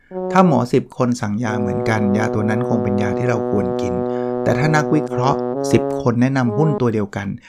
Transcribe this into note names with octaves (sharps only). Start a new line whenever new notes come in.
F#3
B2
B2
B2
B2
C#3
G#3